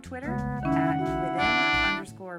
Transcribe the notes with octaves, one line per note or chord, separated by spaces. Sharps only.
C#3 G#3 A3 B3
D#3 C#4 D#4 E4 F#5
E4 F#4
D4